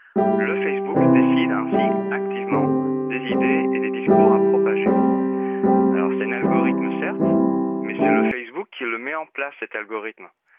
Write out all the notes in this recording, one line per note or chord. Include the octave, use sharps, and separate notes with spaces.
G3 E4 G4
C3 E3 C4
G3 E4 G4
D3 C4 G4
G3 C4 G4
E3 G3 E4 G4
G3 C4 G4
G3 C4 G4
E3 G3 C4 G4
E3 G3 C4 E4
E3 A3 D4 G4